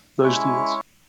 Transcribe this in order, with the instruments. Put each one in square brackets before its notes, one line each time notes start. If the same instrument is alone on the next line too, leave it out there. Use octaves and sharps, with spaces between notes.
[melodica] G#3 C#4 E4 C#5